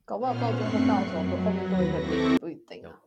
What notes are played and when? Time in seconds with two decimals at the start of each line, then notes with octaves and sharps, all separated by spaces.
0.18 A#2 B3 C#4 C5 F6
0.50 G2 A3 C4 C#6 F#6 C7
0.89 F#2
1.21 F#3
1.61 D#2 B4 A#6
1.95 C4 E4 A4 C#6 D6 A#6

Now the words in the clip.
搞不好到最后到时候多后面多一个零也不一定啊。